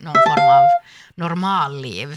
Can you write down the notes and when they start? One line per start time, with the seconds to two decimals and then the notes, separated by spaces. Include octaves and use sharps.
0.15 E5
0.26 A5
0.37 F5